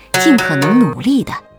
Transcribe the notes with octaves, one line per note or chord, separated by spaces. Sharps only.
F#3
F#3
D#3